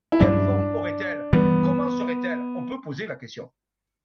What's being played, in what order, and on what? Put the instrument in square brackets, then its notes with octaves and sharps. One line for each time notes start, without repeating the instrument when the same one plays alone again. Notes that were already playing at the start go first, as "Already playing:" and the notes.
[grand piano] E4
[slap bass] G2 F#3 C#4 [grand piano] D4
[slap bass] G2 E3 G3 [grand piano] B3